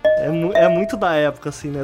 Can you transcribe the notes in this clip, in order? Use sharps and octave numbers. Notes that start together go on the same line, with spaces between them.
D#5
E5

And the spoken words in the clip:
É, mu- é muito da época, assim, né?